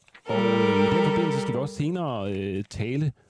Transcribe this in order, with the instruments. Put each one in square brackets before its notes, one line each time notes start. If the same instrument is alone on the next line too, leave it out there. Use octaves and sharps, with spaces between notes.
[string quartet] G3 A4 A#4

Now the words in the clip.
Og øh, i den forbindelse skal vi også senere øh, tale